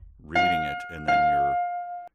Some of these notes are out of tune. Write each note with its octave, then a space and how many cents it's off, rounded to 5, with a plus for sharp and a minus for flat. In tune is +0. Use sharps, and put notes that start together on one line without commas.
F5 +35
F5 +20